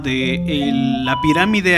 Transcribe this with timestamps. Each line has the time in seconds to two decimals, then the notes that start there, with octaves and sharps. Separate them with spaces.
0.22 F3
0.62 A#3
1.05 B5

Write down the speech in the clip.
de la pirámide